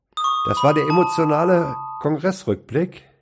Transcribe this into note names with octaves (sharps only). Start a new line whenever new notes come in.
D#6
C#6
B5
A5